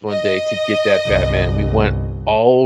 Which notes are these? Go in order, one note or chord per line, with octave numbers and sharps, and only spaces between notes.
D#5
G1 C2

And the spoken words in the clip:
one day to get that Batman. We went all